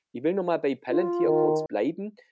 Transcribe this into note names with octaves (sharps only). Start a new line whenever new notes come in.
F4
D#3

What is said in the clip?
Ich will nochmal bei Palantir kurz bleiben.